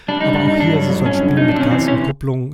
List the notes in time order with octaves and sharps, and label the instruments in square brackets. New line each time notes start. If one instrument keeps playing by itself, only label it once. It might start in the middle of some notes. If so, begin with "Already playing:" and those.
[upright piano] G3 [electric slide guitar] D4
[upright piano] G2 [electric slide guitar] D#4
[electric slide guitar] D4
[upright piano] G2
[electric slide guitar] D#4
[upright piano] G2 [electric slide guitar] D4
[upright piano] F#3
F2
[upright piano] F#3 [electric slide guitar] C#4
[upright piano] D3
[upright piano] C3 [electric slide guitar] D#4
[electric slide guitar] D4
[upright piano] C3
[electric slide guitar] C#4
[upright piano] E3 [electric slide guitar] C4
[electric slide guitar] C#4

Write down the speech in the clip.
Aber auch hier ist es so ein Spiel mit Gas und Kupplung.